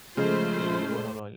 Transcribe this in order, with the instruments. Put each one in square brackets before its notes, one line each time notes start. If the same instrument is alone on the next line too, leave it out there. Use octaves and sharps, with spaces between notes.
[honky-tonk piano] C#3 [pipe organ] F3 [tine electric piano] G#3 G#4 D#5 [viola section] A3 C5